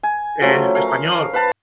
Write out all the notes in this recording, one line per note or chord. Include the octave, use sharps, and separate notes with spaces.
G#5
F3 F#3 A3 C#4
A#4 F5
B4 F5 A5 B5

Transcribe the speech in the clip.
eh, español,